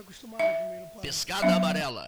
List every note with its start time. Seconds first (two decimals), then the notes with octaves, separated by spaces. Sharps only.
0.39 E5
1.42 F#3 B3 D4 E5